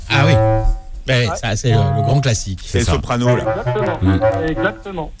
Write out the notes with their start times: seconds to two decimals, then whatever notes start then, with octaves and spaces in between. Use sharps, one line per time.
0.11 A2
1.68 C#3
3.25 B2
3.45 A2
3.65 B2
3.80 B2
3.84 A2
4.04 G2
4.20 A2
4.31 G2
4.56 A2